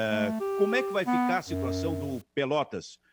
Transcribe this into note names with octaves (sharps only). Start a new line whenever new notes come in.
A3
G4
B3
F#2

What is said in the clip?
Como é que vai ficar a situação do Pelotas?